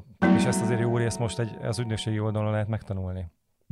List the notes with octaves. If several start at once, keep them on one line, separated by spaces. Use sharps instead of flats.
F#3 G3 A3 B3 E4